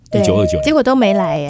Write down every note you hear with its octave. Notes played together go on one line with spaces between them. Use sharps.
D#5
F#5
E5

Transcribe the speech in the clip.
一九二九年，结果都没来耶。